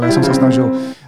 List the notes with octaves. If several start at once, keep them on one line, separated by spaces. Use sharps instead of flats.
E4
G3
F3
C#3
C4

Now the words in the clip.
Ja som sa snažil uh,